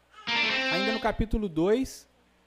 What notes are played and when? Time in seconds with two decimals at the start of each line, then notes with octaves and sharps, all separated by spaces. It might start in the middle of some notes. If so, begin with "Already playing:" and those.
0.28 A#3
0.36 D4
0.43 A3
0.50 C4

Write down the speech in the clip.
Ainda no capítulo 2,